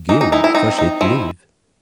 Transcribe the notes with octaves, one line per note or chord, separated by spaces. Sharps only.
E3 D#4
D#4
D#4 E4
E4
C4 D#4
D#4
F3 E4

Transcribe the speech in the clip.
Gud för sitt liv.